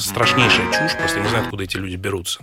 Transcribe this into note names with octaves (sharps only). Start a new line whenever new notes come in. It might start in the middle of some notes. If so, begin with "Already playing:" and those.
G2 B2 C#5 D#6 A6 B6
C#2 F#2 F#3 C6 G6
A#3 D7
C5 D#5 G#5 G6 G#6
E3 A6
E2 B2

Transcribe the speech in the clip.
страшнейшая чушь, просто я не знаю, откуда эти люди берутся.